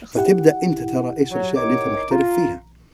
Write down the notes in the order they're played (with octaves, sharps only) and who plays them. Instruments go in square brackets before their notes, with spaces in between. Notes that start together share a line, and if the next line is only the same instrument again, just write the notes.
[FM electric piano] E4 G4 F#5
[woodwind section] F#3
D#3 C#5 D6
[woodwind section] F4 [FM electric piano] A#5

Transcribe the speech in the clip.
فتبدأ أنت ترى إيش الأشياء اللي أنت محترف فيها.